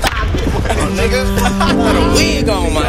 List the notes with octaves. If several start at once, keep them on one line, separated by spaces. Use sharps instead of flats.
G3
D3 B3 C4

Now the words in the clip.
my nigga. Got a wig on, my